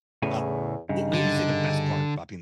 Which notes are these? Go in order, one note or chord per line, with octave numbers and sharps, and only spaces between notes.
E2 A2 C#3 G#5
G2 C#3 D#4
D3